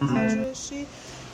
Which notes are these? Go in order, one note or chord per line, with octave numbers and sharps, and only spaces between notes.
C#3
B2
A3